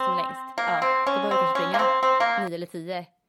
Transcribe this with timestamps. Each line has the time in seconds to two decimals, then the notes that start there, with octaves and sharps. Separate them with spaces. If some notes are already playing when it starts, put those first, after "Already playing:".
Already playing: C4
0.58 A#3
0.82 C4
1.07 C#4
1.31 C4
1.55 C#4
1.74 A#3
1.79 C4
2.03 C4
2.20 A#3